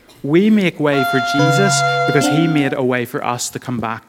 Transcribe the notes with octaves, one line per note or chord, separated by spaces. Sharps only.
F5
C#3 B4
C4 D4 F#5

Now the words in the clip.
We make way for Jesus because he made a way for us to come back